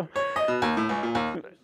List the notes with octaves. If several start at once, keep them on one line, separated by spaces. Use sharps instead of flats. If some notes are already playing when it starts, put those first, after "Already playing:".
C#5
D#5
B2
D#2
A2
C#2
A#2
D#2